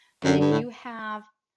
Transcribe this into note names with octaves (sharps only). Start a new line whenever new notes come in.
F#2 D3
G2
A2